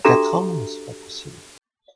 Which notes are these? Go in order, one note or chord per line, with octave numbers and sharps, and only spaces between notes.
D4 F#4 G4 A4 E5 A#5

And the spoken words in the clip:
4 ans? C'est pas possible.